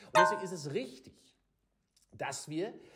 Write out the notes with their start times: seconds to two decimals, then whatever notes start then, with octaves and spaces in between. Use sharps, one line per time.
0.15 D#5 A5 A#5 C6 F#6 G6